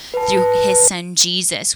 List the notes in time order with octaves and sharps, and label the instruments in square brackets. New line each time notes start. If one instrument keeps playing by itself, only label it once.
[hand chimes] B4 A5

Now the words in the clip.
through his son Jesus.